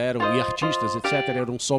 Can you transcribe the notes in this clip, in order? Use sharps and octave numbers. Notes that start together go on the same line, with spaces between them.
F4 C5 D#5
F4 C5 D#5
G4 D5 F5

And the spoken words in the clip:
eram, e artistas, etc., eram só